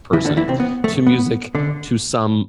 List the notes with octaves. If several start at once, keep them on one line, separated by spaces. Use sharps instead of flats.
E3 E4
D3 D4
E3 E4
C3 C4
B3
A3
B3
D3 D4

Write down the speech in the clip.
person to music to some